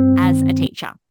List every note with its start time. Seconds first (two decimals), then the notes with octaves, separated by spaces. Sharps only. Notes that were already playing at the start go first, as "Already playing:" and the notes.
Already playing: G2 C4
0.22 D#3